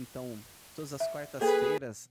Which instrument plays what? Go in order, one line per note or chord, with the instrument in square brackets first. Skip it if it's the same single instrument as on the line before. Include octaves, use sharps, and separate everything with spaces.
[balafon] E5
[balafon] A#3 A4 [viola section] G#4 B4